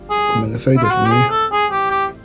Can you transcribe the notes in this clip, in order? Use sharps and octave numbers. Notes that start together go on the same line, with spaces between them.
G#4
E4
F4
F#4
G4
G#4
A4
G#4
G4
G4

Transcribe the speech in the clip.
ごめんなさいですね。